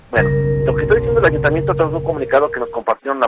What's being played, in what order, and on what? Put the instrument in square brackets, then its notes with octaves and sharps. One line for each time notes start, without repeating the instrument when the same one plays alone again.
[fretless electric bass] F#1 C#3 G3 [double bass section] B1 [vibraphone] A#4